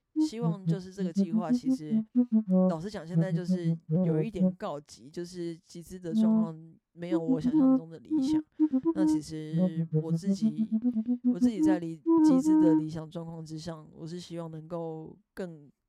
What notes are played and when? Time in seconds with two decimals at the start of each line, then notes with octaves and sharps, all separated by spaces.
0.16 D#4
0.42 E3
0.65 E3
0.99 F#3
1.16 G3
1.32 A3
1.49 B3
1.65 C4
1.90 A3
2.15 B3
2.32 A3
2.48 F#3
3.14 E3
3.30 E3
3.47 F#3
3.64 E3
3.89 D#3
3.96 F#3
4.05 E3
4.13 D#3
4.38 F#3
6.12 A3
7.11 E4
7.27 C4
7.43 B3
7.52 D#4
7.60 C4
8.10 D#4
8.18 C4
8.28 D#4
8.60 D#4
8.72 C4
8.85 E4
8.96 D#4
9.52 E3
9.59 F#3
9.76 E3
9.92 D#3
10.09 E3
10.25 G3
10.41 A3
10.57 A3
10.71 A3
10.83 B3
10.95 A3
11.07 B3
11.24 B3
11.41 B3
11.58 D#4
12.06 E4
12.19 D#4
12.31 C4
12.44 D#4